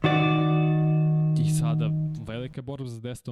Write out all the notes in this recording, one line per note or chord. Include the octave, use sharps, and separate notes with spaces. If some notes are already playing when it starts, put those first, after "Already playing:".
D#3 F#4 D5